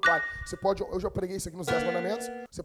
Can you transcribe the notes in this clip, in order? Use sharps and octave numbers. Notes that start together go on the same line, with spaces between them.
D6 F#6 A#6
A#3 B3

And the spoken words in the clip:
pai. Você pode, eu já preguei isso aqui nos Dez Mandamentos. Você